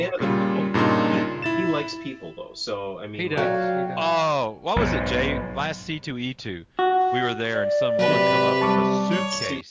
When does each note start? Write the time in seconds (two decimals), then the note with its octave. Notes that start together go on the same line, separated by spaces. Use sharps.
0.20 A#2 C#3 G3 F4
0.74 G2 A#2 C#3 D#4 C6
1.42 E4 A6 E7
3.37 F#3 D5 F5 G5
4.76 B1 G#2
6.79 F#4
7.53 D5
7.99 C3 F#3 G4 B4
8.61 G3 A5 C#6 D6
9.11 C#5